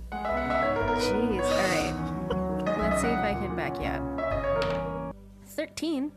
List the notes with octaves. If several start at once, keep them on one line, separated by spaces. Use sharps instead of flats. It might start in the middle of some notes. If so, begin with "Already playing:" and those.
G#3 F#5
E5
B3
F#5
C#3 E5
G#2 C#5
A#4
B3
A#4
G#2 B4
B3
B3
C#5
E3 D#5
D#3 F#5
E2
C#4
F#3
F#3
D#3
G#3 D#5
E5
F#2
D#5
C#3 F#5
A#2
A#2
A#2
C#4
C#3
C#3
C#4 E5
D#5
C#3
C#5
E2 A#4
C#4
A#3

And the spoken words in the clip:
Jeez. All right. Let's see if I can back you up. 13.